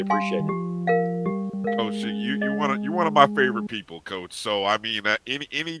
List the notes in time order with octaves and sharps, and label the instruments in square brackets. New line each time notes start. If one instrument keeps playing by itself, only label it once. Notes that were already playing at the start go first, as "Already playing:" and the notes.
Already playing: [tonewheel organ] G3
[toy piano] F5 G#5 C6
[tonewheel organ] D#3
[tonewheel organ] F3 [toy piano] G4
[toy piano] A#4 F5
[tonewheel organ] G3 [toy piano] G4
[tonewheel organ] G3
[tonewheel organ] G#3 [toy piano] A#4 F5
[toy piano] C#4
G#4 D#5